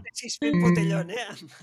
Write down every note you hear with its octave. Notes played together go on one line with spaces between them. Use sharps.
D4
F3
F3
E3